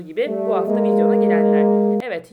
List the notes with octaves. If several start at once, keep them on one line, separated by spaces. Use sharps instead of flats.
G3 A3
G#3 A#3